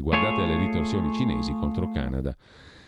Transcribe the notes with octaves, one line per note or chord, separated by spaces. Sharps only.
A3 F4 G#4 C#5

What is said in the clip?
Guardate alle ritorsioni cinesi contro Canada